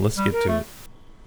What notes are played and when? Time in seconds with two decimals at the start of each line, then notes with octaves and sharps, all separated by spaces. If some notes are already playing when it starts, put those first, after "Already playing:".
0.17 G3
0.32 A#4
0.48 A3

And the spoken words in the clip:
Let's get to it.